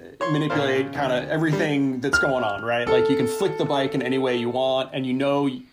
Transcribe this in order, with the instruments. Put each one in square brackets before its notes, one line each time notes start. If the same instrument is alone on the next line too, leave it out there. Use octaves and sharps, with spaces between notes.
[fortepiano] C#5 C6
A#2 A#3 C#4 D4 C5 F5
C#3
D2
G3 D4
[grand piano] F6
A4